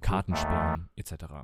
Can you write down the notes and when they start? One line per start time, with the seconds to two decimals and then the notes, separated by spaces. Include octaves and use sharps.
0.30 D#2 D#3 A3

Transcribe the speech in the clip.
Kartensperren etc.